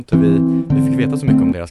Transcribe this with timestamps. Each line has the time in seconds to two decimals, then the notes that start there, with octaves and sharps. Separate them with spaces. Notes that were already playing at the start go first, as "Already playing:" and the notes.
0.13 E3 C4
0.70 D3 C4
1.27 D3 A3 C4